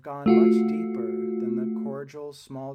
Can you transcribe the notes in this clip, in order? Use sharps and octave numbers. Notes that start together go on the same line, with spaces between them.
A3 F4 F#4